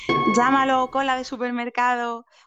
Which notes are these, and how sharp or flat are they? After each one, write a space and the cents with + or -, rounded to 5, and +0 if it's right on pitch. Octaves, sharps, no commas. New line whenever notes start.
C#6 -15